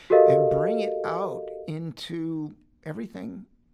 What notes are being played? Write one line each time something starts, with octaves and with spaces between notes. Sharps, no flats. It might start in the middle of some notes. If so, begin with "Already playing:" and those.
F#4 G4 A4 A#4 D#5 F5